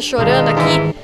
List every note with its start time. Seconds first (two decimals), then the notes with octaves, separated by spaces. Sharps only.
0.18 B2 D#3 G#3 D4 D#4 F4
0.56 G#2 D#3 E3